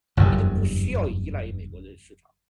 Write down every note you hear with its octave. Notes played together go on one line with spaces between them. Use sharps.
F#1 E2 G2